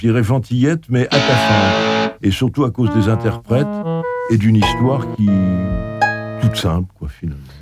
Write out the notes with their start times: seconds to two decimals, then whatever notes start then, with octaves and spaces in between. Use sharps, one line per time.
1.13 A3 C#4
2.86 D4
3.08 A#2
3.48 G#3
3.84 E3
4.03 B4
4.62 A#2 E3 G#5 B5
5.27 A2 D#5
6.01 G#5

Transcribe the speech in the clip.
dirais, gentillette, mais attachante. Et surtout à cause des interprètes et d'une histoire qui. toute simple, quoi, finalement.